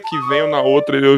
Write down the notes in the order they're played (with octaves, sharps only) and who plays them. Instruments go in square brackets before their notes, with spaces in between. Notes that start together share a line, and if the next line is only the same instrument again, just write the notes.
[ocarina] A5
D#6
C#6
D5